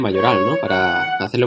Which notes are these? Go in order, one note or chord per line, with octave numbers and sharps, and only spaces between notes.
C#5
F#5